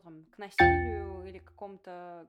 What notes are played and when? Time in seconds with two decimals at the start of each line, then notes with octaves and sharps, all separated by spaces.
0.58 B1 E2 F4 G5 A6 C#7